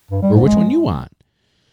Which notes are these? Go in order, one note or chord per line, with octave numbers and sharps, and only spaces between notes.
G2
G3
G#2
G#3